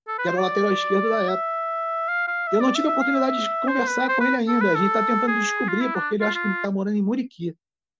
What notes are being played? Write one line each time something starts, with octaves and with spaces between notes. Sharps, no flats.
A4
B4
C5
D5
E5
F5
F5
E5
D5
E5
E5
F5
E5
E5
C5
B4
C5
B4
A4
B4
A4
G#4
F4
E4
D4
F4
F4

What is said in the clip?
que era o lateral esquerdo da época. Eu não tive a oportunidade de conversar com ele ainda. A gente está tentando descobrir, porque ele acho que está morando em Muriqui.